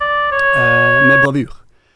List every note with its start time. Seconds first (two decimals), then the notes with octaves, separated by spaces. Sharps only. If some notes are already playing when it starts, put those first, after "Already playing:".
Already playing: D5
0.32 C#5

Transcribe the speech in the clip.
eh, med bravur.